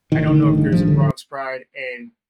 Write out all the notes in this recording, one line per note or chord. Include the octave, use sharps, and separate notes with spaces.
A1 D#3
D3
A1
G2
A1 F3
D3